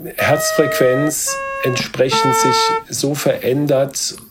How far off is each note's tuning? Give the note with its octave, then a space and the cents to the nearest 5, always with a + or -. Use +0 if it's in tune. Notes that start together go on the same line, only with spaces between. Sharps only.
D#5 +30
C#5 -25
A4 +35